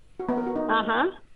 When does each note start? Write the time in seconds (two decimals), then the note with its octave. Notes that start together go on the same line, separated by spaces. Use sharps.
0.20 F#4
0.29 B3
0.38 A#4
0.47 F#4
0.56 D#4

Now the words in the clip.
Ajá,